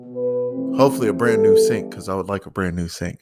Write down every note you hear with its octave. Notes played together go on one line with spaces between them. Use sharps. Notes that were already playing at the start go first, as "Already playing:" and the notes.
Already playing: B2 B3
B4
F2 E3 A3 C4
G2 E3 G3 B3 A4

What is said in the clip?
Hopefully, a brand new sink because I would like a brand new sink.